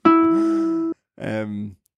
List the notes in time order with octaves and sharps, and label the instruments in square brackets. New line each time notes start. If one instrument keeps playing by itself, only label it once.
[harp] E4